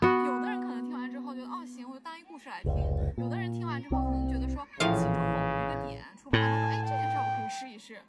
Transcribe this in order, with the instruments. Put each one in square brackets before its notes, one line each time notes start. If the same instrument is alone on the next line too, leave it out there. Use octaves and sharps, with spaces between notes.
[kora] B3 F#4
[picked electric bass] F1 C#2
A#2
C2 C4
[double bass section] A#1 E3 [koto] A2 F3 F5 [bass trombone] C#3
[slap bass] A2 [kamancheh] G#5 A5
[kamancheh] G5